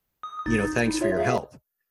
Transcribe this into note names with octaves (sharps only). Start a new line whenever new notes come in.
D#6
G1 D#4 A6
D#4
E4
F4 C#5 E5
G#4 E5 F5